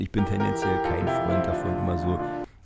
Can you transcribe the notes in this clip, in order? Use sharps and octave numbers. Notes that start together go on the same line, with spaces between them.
E3 G4 A#4
E3
G4 A#4
E3
G4 A#4
E3
F2 F4 A4
C3
E4 G4
F2
C4 E4
F2
D2 D4 F4
C3
D2
D2
A#2 D4 F4